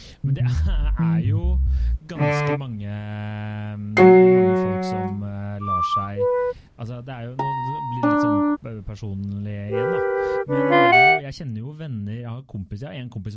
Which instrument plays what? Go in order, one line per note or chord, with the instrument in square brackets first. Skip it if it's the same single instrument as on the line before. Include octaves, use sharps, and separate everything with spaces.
[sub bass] C#3
B2
D#2
F1
G1
E3
G#2
C2
C2
A#1
[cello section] D3
[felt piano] F#3 F#4 C7
[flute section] D6
B4
[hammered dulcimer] A#5
D4
[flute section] G4 A#4 B4
C#4 D4 B4
[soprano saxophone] F4
[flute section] G4 E5 [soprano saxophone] F#5